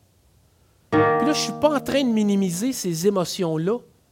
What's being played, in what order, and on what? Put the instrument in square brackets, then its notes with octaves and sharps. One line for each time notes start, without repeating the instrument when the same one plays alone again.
[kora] D#3 A#3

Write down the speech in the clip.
Puis là, je ne suis pas en train de minimiser ces émotions-là,